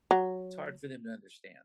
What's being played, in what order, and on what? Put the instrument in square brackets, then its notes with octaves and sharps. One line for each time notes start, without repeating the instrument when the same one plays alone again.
[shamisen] F#3